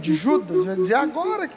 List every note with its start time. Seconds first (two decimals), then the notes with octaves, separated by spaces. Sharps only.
0.07 D#4
0.30 F#4
0.54 F#4
0.77 F#4
1.00 D#4
1.23 F#4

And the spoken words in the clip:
de Judas, eu ia dizer: Agora que